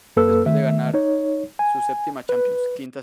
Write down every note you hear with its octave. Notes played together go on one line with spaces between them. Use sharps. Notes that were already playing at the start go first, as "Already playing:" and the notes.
F#2 A#3 A4 B4 E6
D#3 A3 E5
D#4 C#5
G#5
B4